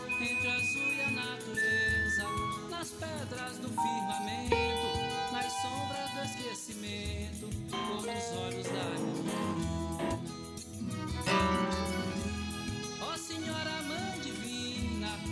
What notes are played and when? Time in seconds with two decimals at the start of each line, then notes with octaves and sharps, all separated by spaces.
0.09 D#7
1.57 A6
2.24 C#6
3.78 G5 A#5
4.52 A#4 B4 G5
7.73 A3 G4 F#5 C6
8.04 A#4 F5
8.65 C2 C#3 A#3 A4 A#4 C5
9.25 G3 A#3 C4 D#4 G#4 C5
9.56 E3
9.99 G3 G#3 A#3 C#4 E4 F4
11.26 F#3 G3 E4 G4